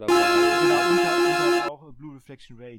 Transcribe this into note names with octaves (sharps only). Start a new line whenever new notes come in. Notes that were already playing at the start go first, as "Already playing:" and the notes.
F4 G#5 E6